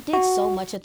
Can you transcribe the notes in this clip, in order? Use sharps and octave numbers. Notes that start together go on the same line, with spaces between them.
F#4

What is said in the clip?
did so much at